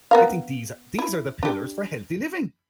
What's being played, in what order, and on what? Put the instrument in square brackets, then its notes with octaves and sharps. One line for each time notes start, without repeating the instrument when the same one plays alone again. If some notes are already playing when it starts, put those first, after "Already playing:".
[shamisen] B3 A#4 F5
E4
D4 G4